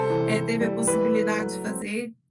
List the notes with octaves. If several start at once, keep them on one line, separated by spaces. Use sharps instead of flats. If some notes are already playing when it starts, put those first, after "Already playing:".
Already playing: C3 G3 A4 C5
E3
E3
G3
E3 B4
A3
F#3
C4